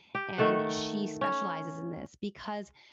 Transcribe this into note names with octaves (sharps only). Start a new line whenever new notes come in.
G4
D#3 A3 A4 F#5
C#4